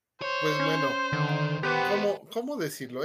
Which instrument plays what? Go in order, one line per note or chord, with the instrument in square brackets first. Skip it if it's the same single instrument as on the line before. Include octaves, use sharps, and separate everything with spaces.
[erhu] C5 [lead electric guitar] C#5
[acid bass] C#4
[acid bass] D3 [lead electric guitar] D#3
[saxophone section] B3 [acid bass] G4 [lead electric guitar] A#4 C5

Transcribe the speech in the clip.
pues bueno, ¿cómo, cómo decirlo?